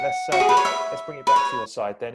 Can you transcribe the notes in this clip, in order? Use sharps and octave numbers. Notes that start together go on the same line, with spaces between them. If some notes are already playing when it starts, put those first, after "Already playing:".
Already playing: F#5
F#4
G#4
B4
C#5
E5
B4
C#5